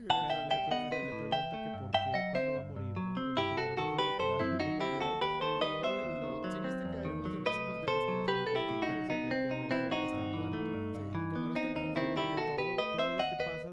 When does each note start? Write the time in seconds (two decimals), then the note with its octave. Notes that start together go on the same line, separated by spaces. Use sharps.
0.10 B2 F#5 A5
0.30 B2 E5 G5
0.51 G3 E5 G5
0.71 B3 D#5 F#5
0.91 C4 B4 D#5
1.12 A2
1.32 E3 E5 G5
1.54 A3
1.74 G2
1.94 G2 E5 G5
2.14 F#3 D#5 F#5
2.35 C4 C5 E5
2.56 G2
2.76 G2
2.96 F#3
3.17 C4
3.37 G2 E4 G4
3.57 G2 F#4 A4
3.77 D#3 F#4 A4
3.99 G3 G4 B4
4.19 F#2 A4 C5
4.40 F#2 C4 E4
4.59 F#3 D#4 F#4
4.80 C4 E4 G4
5.00 D#2 F#4 A4
5.21 D#2 G4 B4
5.41 D#3 A4 C5
5.61 G3 B4 D#5
5.83 B3 C5 E5
6.03 D#2
6.24 D#3
6.44 F#3
6.64 C4
6.85 E2
7.05 D#3
7.25 F#3
7.46 A3 B4 D#5
7.67 C2
7.88 B2 A4 C5
8.08 F#3
8.28 B3 G4 B4
8.47 B1 A4
8.55 E4 G4
8.69 A2
8.82 D#4 F#4
8.89 F#3
9.10 B3 D#4
9.30 C2 C4
9.50 C3 D#4
9.71 E3 C4 E4
9.91 C4 D#4 F#4
10.12 G2
10.33 E3
10.53 A3
10.74 G2
10.95 G2
11.15 E3
11.36 B3
11.55 C4 D#4
11.76 D#2 D#4
11.96 D#3 C4 E4
12.16 G3 E4 G4
12.37 B2 F#4 A4
12.58 B2 G4 B4
12.78 A3 B4 D#5
12.98 C4 C5 E5
13.19 D#2 D#5 F#5
13.39 D#2 B4 D#5